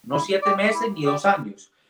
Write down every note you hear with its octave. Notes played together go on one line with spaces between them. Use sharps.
E4
G4 D5
E4
G4 D5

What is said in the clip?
no siete meses ni dos años.